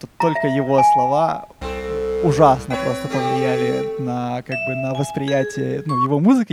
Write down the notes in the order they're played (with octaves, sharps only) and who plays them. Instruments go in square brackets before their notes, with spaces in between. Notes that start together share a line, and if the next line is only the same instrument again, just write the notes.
[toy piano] A#5
E5
G#5
[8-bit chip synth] C2 [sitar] C4 A4
[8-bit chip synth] C4 G5 [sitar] B4 C#5
[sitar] A3 G4
[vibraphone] E5
G#5
G#4
C#6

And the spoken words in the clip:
только его слова ну, ужасно просто повлияли на как бы на восприятие ну, его музыки.